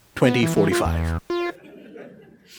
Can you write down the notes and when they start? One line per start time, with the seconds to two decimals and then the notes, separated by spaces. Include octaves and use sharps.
0.25 B3
0.43 E3
0.56 E3
0.72 F4
0.86 E2
1.30 F4